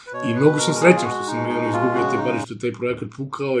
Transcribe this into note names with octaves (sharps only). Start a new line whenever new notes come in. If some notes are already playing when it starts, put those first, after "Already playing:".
B4
B2 C#5
B4
B2
A#4
G#3 A#4
G#4
F4
G#3 F#4
D#4
B2
D#4
G#3
F4
C#3 F#4
D#4
G#3